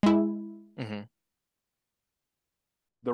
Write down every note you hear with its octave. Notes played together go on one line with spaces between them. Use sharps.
G#3 E4